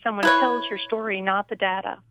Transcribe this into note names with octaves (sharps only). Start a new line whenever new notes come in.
E4 B4 C#5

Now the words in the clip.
someone tells your story, not the data.